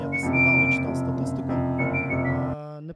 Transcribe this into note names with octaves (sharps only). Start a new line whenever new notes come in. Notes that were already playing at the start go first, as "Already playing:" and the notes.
Already playing: F#1
C#7
F2 C3
D7
F#1
F2 C3
F#1
F2 C3
F#1 C#7
D7
F2 C3 C#7
B6